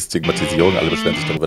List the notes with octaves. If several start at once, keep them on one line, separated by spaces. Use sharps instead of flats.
F3 G4
G#4 C5
D4 A#4
F#4 D5
A3
D#3 D4